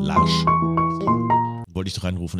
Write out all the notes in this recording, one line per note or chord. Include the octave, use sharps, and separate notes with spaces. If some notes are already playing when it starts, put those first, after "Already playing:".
Already playing: G3
E2 C6
C#6
E3
C#6
A#2 C6
A#5